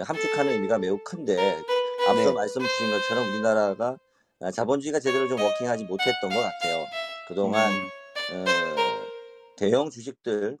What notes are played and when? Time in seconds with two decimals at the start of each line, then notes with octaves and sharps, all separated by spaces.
0.13 A4
1.37 A#4
1.68 B4
1.99 B4
2.60 C5
5.07 C#5
5.37 D#5
5.99 F#5
6.30 F5
6.61 F5
6.92 E5
7.54 C#5
8.15 D5
8.46 C5
8.77 A#4